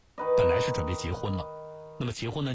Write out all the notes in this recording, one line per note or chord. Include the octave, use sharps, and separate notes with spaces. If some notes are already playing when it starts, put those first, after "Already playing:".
D#3 B4 D#5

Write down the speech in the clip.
本来是准备结婚了。那么结婚呢？